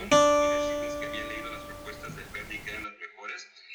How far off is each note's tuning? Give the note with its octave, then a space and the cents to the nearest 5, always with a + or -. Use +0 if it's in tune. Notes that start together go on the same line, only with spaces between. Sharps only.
D4 -5